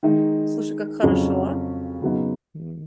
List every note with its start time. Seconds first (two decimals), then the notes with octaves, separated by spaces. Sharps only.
0.03 D#3 G#3 D#4
1.02 F2 C#3 F#3 C#4
2.02 C#3 F#3 B3 D#4